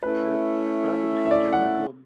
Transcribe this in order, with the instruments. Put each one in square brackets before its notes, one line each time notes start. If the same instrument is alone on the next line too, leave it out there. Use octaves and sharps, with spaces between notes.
[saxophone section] A3 C#4 E4 [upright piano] B4
[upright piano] E5
D5
F#5